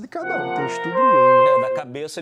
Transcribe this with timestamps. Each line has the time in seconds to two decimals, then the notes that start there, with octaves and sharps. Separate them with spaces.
0.22 C3 F3 A#3 F#5
0.57 A#4
0.93 C5